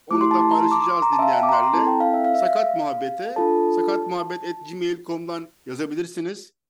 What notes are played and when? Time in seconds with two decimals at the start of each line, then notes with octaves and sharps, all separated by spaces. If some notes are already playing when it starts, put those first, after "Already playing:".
0.11 A3 E4 G4 D6
0.21 C6
0.31 A5
0.41 A5
0.51 A#5
0.62 C6
0.72 D6
0.82 D6
0.92 C6
1.02 A#5
1.13 A5
1.19 E5
1.22 F5
1.33 G5
1.43 D6
1.49 A#5
1.53 C6
1.63 A#5
1.73 C4 E4 A4 A5
1.87 G5
2.00 F5
2.14 E5
2.24 F5
2.34 E5
2.45 F5
3.36 D4 F4 A4 A5